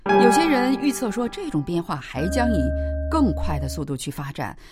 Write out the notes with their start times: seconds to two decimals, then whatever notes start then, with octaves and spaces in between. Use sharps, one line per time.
0.06 G3 G#5
2.16 D2 C#4 D#5 G6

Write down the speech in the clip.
有些人预测说，这种变化还将以。更快的速度去发展，